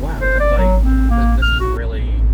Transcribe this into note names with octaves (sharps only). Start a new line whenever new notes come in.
C5
D5
F#3
C4
A#3
F6
F#4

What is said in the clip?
wow, like this is really